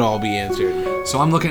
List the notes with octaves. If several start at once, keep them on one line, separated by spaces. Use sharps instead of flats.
F#5
F#4
C#5